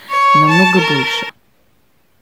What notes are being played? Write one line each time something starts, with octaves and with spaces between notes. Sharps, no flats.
C#5
A5
A#4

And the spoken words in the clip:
Намного больше.